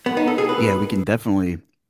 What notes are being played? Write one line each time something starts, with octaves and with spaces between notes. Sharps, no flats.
B3
D#4
A4
G#4
B4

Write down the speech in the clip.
Yeah, we can definitely